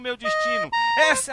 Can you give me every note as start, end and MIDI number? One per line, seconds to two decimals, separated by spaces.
0.24 0.63 75
0.73 1.02 82
1.03 1.19 72